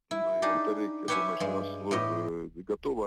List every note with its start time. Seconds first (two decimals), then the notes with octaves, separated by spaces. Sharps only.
0.11 E4
0.42 D4 D#4 G4 G#4
1.08 G4 B4 C#5 E5 F#5 G#5
1.40 G2 G#3
1.91 A2 B3 G4 D#5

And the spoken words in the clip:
Ну и во-вторых, я думаю, что наши службы готовы.